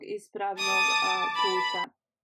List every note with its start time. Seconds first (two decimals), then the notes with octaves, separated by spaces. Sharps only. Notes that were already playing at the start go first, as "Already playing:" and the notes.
0.58 A5 D6 D#6
1.35 B5